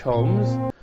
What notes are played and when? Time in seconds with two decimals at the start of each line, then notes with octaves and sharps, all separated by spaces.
0.12 A#2 C4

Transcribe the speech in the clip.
homes